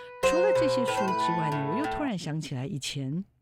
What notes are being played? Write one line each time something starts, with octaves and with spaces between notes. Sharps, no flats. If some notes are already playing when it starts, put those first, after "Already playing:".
Already playing: B4
F#3 C5
B2
A2 B4
C5
B4
A3
A2
A2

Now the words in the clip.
除了这些书之外呢，我又突然想起来，以前